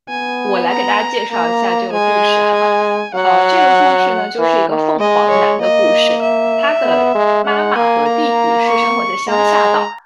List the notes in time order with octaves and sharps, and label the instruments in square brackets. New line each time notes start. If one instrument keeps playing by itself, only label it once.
[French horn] B3 [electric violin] G#5
[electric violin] A#5
[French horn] A#3 [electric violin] A#5
[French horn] G#3 [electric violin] G#5
[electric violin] G#5
[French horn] F#3 [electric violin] F#5
[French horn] E3
D#3
[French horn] G#3 [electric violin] D#5
[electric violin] C#5
[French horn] A#3 [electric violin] D#5
[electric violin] E5
[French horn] B3
G#3
[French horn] G#3 [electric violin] F#5
[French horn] A#3 [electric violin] G#5
[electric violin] A#5
C#6
[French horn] G#3 [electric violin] A#5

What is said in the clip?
我来给大家介绍一下这个故事哈。呃，这个故事呢就是一个凤凰男的故事。他的妈妈和弟弟是生活在乡下的，